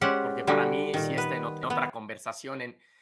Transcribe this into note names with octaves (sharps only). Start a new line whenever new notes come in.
G#3 C#4 G4 C5 D5 F#5
D3 G3 F#4 G#5
A#2 D#3
B3 B4
B3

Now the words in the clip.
Porque para mí sí está en otra conversación en,